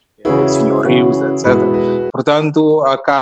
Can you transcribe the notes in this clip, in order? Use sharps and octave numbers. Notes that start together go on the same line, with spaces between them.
C#3 E3 C#4 E4 F#4 G#4 B4
C#3 E3 C#4 F#4 B4
B2 G#3 E4 F#4 G#4 B4
F#4 B4